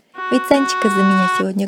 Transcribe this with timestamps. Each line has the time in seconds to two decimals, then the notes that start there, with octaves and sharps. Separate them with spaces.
0.16 F#4
0.54 F#4